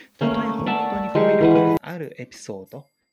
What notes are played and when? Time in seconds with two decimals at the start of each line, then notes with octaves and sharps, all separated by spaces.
0.21 A3 A#3 C#4
0.66 D5 E5 F#5 A5
1.15 G#3 G4 A#4 C#6
1.41 E3 B4 F#5
1.55 B4